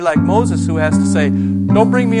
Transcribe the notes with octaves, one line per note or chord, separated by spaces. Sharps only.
G2 F3 A#3 C#4
G2 G3 C#4
A#2 G3 C4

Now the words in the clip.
like Moses who has to say, don't bring me